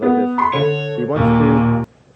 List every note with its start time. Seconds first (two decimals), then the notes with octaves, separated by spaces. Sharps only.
0.02 B3
0.38 B5 C6
0.53 D3 C#5
1.16 D#2 A#2